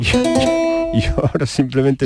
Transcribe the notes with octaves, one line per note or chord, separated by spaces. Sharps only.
B3
E4
C4
E4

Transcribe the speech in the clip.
Y, y- y yo ahora simplemente...